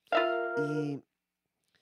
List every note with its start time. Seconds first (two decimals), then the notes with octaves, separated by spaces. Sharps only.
0.12 F4 A#4 E5 F5